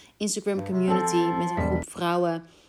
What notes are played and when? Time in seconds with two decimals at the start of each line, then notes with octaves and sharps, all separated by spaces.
0.56 G2
0.70 C3
0.88 F3 C4 A4
1.57 E1 G3 B6